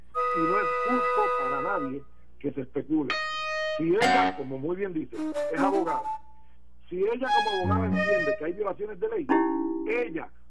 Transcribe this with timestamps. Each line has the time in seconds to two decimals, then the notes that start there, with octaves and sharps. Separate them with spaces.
0.15 B4 E5 D#6
3.11 D#5
4.02 F#2 F5 F#5 G6
5.15 D#4
5.34 D5
5.56 C#4
5.73 E4
5.86 A5
6.04 A5
7.28 G#5
7.64 F#2
7.95 D#5
9.29 C#4 D#4 E4 G4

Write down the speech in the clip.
y no es justo para nadie que se especule. Si ella, como muy bien dice, es abogada, si ella como abogada entiende que hay violaciones de ley, ella